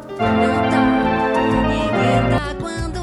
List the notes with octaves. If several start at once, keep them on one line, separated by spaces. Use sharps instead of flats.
A2 A3 C4 F5
G5
A5
A#5
D#5
A#2 G3 C4 F5